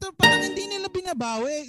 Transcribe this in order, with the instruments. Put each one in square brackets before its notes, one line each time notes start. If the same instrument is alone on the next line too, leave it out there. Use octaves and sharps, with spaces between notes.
[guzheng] A#5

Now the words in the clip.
parang hindi nila binabawi.